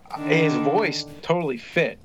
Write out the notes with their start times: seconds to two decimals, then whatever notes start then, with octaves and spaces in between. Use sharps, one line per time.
0.16 D3 D#3 D4